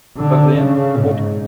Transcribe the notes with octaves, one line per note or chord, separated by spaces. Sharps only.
D3
C#3
G#2